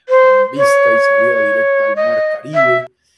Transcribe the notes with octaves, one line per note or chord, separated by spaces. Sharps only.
C5
C#5
D#5
E5